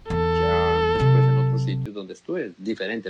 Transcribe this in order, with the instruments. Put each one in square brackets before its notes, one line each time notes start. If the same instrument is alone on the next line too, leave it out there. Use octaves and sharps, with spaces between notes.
[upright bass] E2 [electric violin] A4
[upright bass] C3 F#3